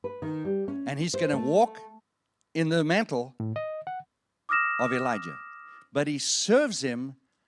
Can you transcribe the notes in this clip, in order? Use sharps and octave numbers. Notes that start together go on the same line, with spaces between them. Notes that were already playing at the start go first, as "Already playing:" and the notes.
B4
D#3
G3
C#4
C5
A3
A2
D#5
F#5
D6 D#6 F6 A#6 E7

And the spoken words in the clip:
And he's going to walk in the mantle of Elijah. But he serves him